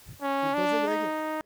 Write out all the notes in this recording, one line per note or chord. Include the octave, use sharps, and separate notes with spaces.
C#4
D4
D#4